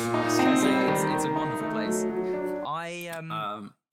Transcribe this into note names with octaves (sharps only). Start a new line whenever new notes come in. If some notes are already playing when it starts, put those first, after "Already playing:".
Already playing: A#2
D#4
C4
G3
D#3
D#3
D#4
A3
F#3
F#3
D4